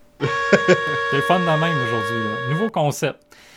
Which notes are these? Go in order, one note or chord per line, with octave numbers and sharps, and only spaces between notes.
A#4 C#5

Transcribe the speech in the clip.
c'est le fun de même aujourd'hui. Nouveau concept.